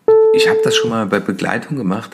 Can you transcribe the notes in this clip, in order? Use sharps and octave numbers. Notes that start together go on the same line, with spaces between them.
A4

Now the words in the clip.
ich habe das schon mal bei Begleitung gemacht.